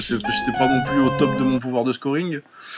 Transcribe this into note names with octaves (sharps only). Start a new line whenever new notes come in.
G#3
C4 G#5
F4
C#3 F#5
C#3
C#3 C5
C#3
G#3
C4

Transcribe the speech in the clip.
j'étais pas non plus au top de mon pouvoir de scoring